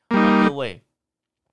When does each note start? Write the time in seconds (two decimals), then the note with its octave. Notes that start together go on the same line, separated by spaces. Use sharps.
0.11 A#3
0.14 G3
0.17 D#4